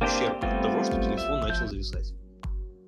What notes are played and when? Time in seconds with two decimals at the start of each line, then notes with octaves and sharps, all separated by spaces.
0.01 A#3 C4 D4 G4 C5
0.43 G3 A3 B3 C4 F4
1.17 E5
1.49 F3 G6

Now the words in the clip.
ущерб от того, что телефон начал зависать?